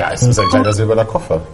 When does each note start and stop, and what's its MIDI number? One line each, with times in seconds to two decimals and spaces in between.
0.22 0.33 47
0.39 0.52 85
0.53 0.63 60
0.65 0.73 88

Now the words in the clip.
Ja, es ist ein kleiner silberner Koffer.